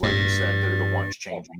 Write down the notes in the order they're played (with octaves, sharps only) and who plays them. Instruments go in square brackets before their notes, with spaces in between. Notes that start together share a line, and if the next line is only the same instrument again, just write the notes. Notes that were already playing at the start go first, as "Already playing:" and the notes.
[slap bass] G2